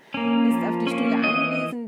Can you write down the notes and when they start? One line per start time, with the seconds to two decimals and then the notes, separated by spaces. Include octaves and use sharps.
0.14 A#3 C#4
0.51 F3
0.87 A#3 C#4
1.23 E3 D#5